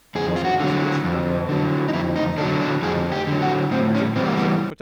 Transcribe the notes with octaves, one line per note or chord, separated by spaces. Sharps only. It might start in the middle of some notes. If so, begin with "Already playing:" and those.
F2 G#4
F4
F#4
D3 F#3
F2
D3 F#3
D#4
F2 E4
D#4
D3 F#3 D4
D4
F2 G#4
G4
D3 F#3
F#4
A2 C4
C#4
E3 G3 C4
A#3
B3